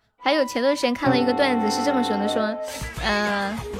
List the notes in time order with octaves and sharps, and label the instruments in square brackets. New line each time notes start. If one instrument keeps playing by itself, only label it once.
[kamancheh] B5
[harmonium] G2 F#4 [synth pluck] C3 C#4 [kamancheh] C4 A4
[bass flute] D#5